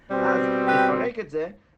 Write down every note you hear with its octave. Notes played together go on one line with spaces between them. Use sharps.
B2 G3 C4
G4 B4